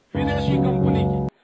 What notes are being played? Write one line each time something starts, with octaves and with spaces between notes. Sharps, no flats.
C#2
C#3 F#3
C#2